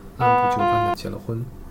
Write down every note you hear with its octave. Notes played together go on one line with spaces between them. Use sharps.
B3
F4